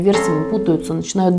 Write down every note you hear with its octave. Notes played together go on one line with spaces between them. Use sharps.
F2 C#4 A4 A#5 C6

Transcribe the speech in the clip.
версиями путаются, начинают